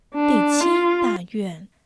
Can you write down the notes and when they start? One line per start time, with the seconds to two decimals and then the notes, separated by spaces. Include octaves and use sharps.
0.15 D4
0.61 F4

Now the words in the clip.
第七大愿，